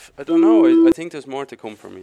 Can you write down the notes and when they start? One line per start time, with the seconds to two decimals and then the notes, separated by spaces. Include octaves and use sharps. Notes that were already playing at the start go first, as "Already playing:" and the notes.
0.29 E4
0.72 E4